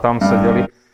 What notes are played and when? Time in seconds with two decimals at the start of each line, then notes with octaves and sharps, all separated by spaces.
0.21 G2 D#3 C4 D#4 A#4